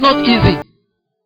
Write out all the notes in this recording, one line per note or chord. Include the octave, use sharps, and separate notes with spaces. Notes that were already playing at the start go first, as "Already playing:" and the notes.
D3 G3 D4
F#4
E4
D3 G3 D4